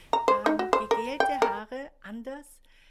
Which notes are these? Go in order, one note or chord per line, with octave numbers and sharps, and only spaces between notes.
A#5
C5
D#4
F#4
C5
A#4
G5
A#4